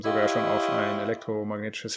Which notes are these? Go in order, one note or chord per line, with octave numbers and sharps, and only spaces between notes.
E4 F4 G4 C#5 D#5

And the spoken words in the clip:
sogar schon auf ein elektromagnetisches